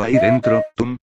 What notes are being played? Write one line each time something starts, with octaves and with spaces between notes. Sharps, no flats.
D#5
E5
D#5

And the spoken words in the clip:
ahí dentro, tum,